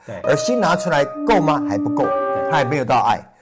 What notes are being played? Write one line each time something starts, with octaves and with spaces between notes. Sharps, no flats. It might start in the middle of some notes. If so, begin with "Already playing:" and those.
D#5
D4
C3 C#4 G4 C#5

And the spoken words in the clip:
对，而心拿出来够吗？还不够。对，他还没有到爱，